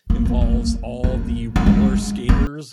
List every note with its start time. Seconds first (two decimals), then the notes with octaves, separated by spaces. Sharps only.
0.10 A#3
0.25 B3
0.41 A#3
1.04 A#3
1.56 A#3
1.66 G#3
2.29 A#3